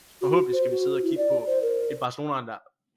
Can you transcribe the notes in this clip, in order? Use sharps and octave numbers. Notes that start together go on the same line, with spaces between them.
F#4
C5
F#4
E4
D5
C5
A#4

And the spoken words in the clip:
forhåbentlig skal vi sidde og kigge på et Barcelona, der,